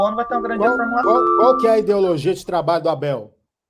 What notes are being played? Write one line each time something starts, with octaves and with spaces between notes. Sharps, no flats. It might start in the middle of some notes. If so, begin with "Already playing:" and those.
Already playing: D6
E4 G4
C4 F6
F4 A4 D6
E6
D6
C4